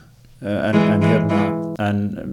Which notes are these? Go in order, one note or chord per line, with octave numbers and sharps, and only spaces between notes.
E3 G#3
E3 G#3
E3 G#3